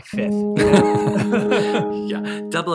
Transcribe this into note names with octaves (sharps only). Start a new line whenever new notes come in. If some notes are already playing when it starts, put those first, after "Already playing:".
G#3
D#4 G#4
G#3
D#4 G#4
G#3